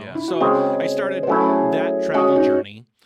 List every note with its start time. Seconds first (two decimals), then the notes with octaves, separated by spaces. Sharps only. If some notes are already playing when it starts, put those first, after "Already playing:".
0.15 E4
0.28 F#4
0.41 C#3 G#3 C4 G#4
1.23 C5
1.27 F#3 A3 C#4 E4 A4
1.49 G#4
2.14 G#3 C#4 F#4 G#4
2.36 D#4